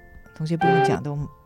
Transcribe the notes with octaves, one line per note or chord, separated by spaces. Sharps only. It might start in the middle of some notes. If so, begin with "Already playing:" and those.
C#3 G4 G5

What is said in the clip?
同学不用讲，都